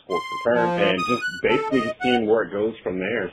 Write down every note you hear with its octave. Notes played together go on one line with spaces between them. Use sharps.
C6
F3
D#6
F#6
A4
D#5
F#5